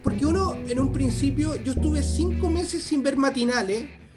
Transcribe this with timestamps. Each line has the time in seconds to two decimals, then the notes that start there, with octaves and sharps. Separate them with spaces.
0.07 G2 B2 G3 G#3
0.24 E2 D3 F#3 G#3
0.46 B3
0.78 G1 F#2 A#2
1.76 D#2 F#3 A#3